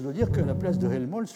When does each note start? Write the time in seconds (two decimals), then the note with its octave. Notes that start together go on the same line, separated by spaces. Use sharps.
0.21 G2
0.31 D3
0.40 F#3